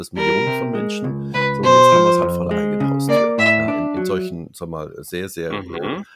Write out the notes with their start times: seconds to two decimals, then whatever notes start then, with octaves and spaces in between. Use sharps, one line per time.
0.17 G3 A#4
0.47 C3
0.75 G#3
1.04 C#2
1.34 C#2 B4
1.63 B2 C5
1.92 F3
2.22 F2
2.51 G#3
2.80 C#3
3.09 A#3 D5
3.38 A2 E5
3.68 D4
3.97 F#3